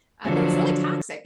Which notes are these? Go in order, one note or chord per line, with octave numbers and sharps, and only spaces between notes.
D3 F3 F#3